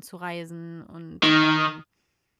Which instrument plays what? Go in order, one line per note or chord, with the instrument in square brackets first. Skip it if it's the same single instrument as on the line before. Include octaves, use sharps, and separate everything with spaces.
[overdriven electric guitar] D#3